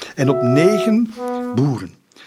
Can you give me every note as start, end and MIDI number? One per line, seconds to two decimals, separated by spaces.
0.20 0.93 66
0.20 0.93 76
1.16 1.54 59